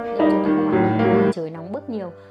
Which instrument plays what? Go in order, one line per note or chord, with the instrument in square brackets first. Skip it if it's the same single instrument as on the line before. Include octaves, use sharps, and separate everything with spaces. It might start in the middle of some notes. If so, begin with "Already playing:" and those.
Already playing: [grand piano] A#3
[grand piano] G3 [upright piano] D#4
[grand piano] D#3
[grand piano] A2 [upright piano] F#3
[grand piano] A#3
[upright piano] F#3
G3